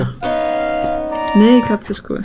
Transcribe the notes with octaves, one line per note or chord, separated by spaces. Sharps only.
B3 C#4 D#4 F5
D5 A#5